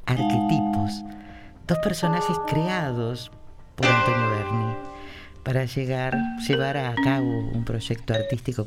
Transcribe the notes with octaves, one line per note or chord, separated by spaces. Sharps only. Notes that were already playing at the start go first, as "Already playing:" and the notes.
G#3 D#4 F5 F#5 A5
D#5
D4 G#4
D#4
D4 G4 C5
A#3
A#4
C#4
C#5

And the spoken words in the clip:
arquetipos, dos personajes creados por Antonio Berni para llegar, llevar a cabo un proyecto artístico,